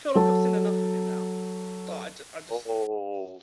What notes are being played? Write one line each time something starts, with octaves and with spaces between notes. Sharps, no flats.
F#3 A4 A5